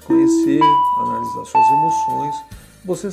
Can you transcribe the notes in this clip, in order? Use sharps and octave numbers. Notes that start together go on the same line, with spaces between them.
E4
B5
A5